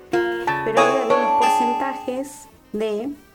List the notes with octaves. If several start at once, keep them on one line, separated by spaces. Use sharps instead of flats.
A#3 F4
C#3 A5
C4 E4 A4 C#5 G#5 D#6
D4 C#5
G#4 G5 A5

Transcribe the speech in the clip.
pero habla de los porcentajes de,